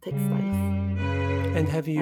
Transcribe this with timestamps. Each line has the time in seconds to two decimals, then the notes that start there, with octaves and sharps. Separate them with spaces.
0.11 C#3 G3
0.52 F#2
0.99 C#3 B4